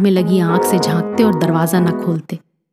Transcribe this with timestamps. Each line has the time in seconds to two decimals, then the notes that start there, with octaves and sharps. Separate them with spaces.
0.18 G#3
0.48 G#2 B3 F#4 A#4
0.80 G#3
1.12 B3 F#4 A#4
1.44 E3
1.75 G#3 B3 F#4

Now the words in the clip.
में लगी आँख से झांकते और दरवाज़ा न खोलते।